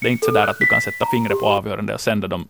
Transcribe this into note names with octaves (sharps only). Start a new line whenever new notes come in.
C#7
A4
F#6
B6
A#5
G4